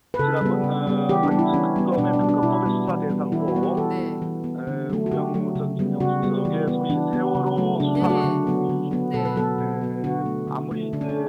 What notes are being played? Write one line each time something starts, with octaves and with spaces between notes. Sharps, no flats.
B4
C#3 A4
G3 B3
C#3
G3 B3
E3 G4
D4
G3 B3
E4
E3 C#4
G3 B3
B2 D4
D4
G3 B3
D4
B2 E4
G3 B3
E3
G3 B3
E3 E4
F#4
G3 B3
G4
E3 A4
B3
E3
B3
D3
F#3 A3
F#4
D3 G4
F#3 A3
C#3
G3 B3
C#3 F#4
G3 B3
E3
B3
E3 D4
B3
C#3
F#3 A3
C#3 D4
D4
F#3 A3
F#4
D3
F#3 B3
D3
F#3 B3
B2 A4
B4
F#3 B3 A4
B2
F#3 B3
D3 F#4
A3
D3
A3
D3 D4
C#4
D4